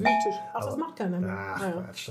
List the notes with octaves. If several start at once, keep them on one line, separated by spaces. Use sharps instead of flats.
E5 G#5 A5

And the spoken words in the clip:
Wühltisch. Ach, das Aber- macht keiner mehr. Ach. Quatsch.